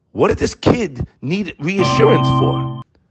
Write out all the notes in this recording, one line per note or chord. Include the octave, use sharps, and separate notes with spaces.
A2 C3 D5 C6